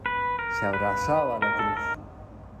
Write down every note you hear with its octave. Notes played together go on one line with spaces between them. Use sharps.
B4
A#4
B4
A#4
A4
A#4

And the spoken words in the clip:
se abrazaba a la cruz.